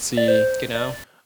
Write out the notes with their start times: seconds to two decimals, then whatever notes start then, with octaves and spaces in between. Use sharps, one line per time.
0.17 D5
0.28 C5
0.75 D5